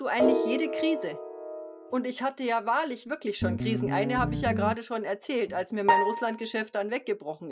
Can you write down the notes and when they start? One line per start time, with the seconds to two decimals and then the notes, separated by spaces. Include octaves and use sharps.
0.20 E4 F#4 A4 A#4 D#5
3.41 G2 A#3
3.60 B2
3.87 C#3
4.18 A#1 D3
4.46 G2 A3
5.89 A#5